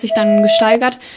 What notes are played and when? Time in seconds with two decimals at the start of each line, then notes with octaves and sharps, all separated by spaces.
0.10 E5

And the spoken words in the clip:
sich dann gesteigert